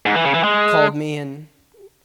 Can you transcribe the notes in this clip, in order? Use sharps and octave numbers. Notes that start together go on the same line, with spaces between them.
G#2
E3
C#3
E3
G#3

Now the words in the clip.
called me and